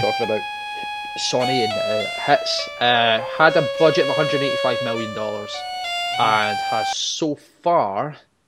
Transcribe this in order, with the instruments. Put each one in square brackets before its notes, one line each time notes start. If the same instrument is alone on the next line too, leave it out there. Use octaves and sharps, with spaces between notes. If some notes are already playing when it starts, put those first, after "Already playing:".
Already playing: [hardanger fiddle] G5
G#5
F#5
E5
F5
E5
D5
C#5
C5
C#5
C#5
D5
F#5
F5
F#5
G5